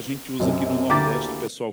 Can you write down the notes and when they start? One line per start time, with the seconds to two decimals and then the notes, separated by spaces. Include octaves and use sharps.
0.39 B1 F#2 C3
0.89 D2 D3 A#3 E4 G4 A6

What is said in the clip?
gente usa aqui no Nordeste, pessoal